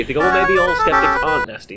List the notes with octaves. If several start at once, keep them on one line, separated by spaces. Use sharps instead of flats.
C#4 F#4 D5
C#5
C#5
D5
B4
A4
C#4 G4 A4
A4
B4
B4